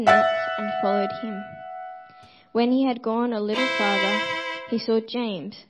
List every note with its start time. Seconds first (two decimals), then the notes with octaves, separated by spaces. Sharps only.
0.07 E5 F#5 E6 A6
3.53 E4 C5